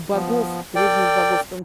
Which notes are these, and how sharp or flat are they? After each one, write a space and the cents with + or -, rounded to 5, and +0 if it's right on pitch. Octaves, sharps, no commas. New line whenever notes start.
F3 +0 B3 +0
A4 +45 D5 +0 G5 +0